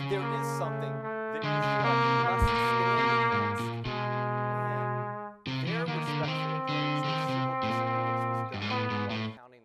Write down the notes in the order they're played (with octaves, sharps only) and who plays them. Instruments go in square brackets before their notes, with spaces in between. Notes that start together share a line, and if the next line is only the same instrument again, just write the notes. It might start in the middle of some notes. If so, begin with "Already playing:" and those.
Already playing: [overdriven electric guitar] C#3
[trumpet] A#3
A3
A3
[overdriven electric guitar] D3 [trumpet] G#3
[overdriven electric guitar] C#3
C#3
[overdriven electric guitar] C3 [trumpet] A#3
[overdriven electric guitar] C3
C3
[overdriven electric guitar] B2 [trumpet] A#3
[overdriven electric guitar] G#2
A2
A#2
B2
C3
B2
G#2
A#2
[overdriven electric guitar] B2 [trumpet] G#3
[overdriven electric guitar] C3
E3
[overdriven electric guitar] D#3 [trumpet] A#3
[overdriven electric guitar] D3
D3
[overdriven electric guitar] D#3 [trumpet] C4
[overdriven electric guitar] D3
D3
D#3
C3
A2
A#2
G2
G#2
[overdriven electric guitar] A2 [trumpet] B3
[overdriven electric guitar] G#2
A2